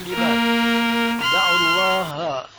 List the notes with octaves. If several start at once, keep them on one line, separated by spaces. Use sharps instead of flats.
A#3 A#4
C6 F6